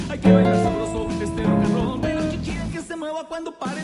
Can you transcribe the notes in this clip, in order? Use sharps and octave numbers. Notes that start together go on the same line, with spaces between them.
A2 F#3 A3 E4 E5
F4 F5
E4 E5
C#3 F3 G#3
D#4 D#5